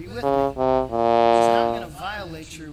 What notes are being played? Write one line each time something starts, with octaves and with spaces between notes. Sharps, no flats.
C#3
C3
A#2